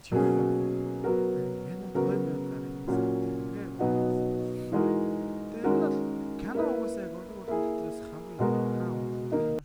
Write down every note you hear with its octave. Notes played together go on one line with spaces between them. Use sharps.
B2 F#3 A#3 C#4 G#4
F#3 B3 F#4 A#4
C#3 F#3 B3 F#4 A#4
A#2 F#3 C#4 F#4
B2 F#3 B3 D#4 F#4
E3 G#3 D#4 F#4 A#4
D#3 G#3 C#4 F#4 A#4
A#3 E4 B4
A#3 E4 G#4
B2 G#3 B3 F#4 A#4
D#3 A#3 D#4